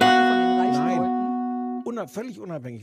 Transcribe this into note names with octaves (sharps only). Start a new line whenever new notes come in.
B3 F#4 F5 F#5